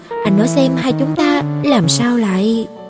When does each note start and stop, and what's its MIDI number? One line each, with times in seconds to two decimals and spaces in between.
0.11 0.25 70
0.25 0.82 52
0.90 1.15 51
1.17 1.37 65
1.41 1.63 50
1.66 1.77 74
1.84 2.02 49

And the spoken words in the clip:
Anh nói xem hai chúng ta làm sao lại...